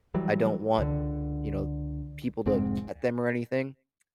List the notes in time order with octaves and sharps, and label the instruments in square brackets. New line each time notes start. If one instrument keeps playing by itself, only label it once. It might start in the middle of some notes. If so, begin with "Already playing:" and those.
[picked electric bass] E3 F#3 G3
C#2 D3
F1 G#2 G#3 C4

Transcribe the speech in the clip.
I don't want you know people to get them or anything.